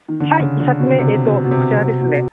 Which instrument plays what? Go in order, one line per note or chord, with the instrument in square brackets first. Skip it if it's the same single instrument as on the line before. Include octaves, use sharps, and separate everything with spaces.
[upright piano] D#3
D3
C#3
D3
B2
C3
B2
B2
C3
C3
B2
B2